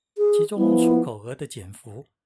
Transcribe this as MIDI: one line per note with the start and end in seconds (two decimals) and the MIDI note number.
0.18 0.43 68
0.57 1.01 53
0.57 1.01 59
0.57 1.01 64